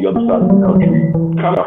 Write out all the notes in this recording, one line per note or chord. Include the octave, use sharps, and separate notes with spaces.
A#3
A#3
F#3
G3
F#3
F#3
E3
E3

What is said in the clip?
the other side of the country, kind of